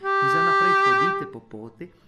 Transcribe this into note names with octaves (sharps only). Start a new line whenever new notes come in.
G4